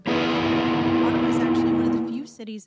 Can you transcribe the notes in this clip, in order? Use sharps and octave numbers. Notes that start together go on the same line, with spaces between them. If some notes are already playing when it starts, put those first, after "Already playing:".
A#3 B3 E4 G#4 B4